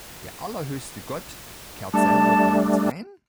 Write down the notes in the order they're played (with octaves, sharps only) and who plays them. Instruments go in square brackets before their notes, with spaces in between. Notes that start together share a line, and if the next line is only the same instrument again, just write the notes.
[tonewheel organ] G3 A3 D4 [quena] A5